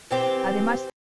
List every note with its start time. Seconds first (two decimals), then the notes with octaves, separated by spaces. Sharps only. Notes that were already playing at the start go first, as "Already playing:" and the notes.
0.11 E3 C4 G4